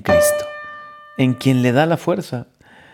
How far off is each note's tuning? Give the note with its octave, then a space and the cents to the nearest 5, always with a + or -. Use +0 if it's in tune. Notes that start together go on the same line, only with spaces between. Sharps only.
D5 +20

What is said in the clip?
Cristo, en quien le da la fuerza.